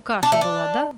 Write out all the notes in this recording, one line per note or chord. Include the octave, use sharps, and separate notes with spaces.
D4
A3
D4